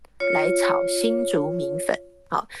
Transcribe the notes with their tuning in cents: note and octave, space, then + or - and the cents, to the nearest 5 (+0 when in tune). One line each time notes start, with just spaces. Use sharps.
F4 +0 C#5 +0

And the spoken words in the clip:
来炒新竹米粉。好，